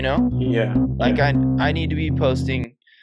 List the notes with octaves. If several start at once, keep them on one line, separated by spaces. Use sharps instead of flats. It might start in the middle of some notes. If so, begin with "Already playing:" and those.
Already playing: C2
B3
B2
C4
C2 C4
B3
C3
C4
E2
C3